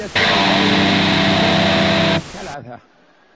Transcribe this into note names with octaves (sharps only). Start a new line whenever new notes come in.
E2 G2